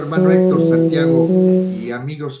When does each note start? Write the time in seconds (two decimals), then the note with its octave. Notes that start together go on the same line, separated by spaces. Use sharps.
0.16 F#3
0.54 E3
0.91 E3
1.28 F#3